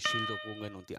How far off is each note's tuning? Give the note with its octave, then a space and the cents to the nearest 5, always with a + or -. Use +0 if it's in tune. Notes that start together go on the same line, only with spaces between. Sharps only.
D#5 -30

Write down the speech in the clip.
Schilderungen und die